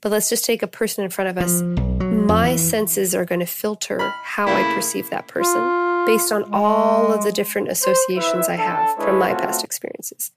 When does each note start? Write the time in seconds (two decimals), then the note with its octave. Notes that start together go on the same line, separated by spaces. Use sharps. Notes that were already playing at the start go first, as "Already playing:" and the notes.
1.40 F3
1.77 B1
2.00 F#3
2.29 F2
2.44 E3
3.99 B5 F6
4.47 C#3 A3 A#3 E4
5.38 F4
6.47 G#3
7.83 C5
8.17 E4 B4 E5
8.58 D4 A4
8.97 G#3 D4 E4 B4 C#5
9.28 A3 C4 C#4 F4 F#4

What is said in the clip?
But let's just take a person in front of us. My senses are going to filter how I perceive that person based on all of the different associations I have from my past experiences.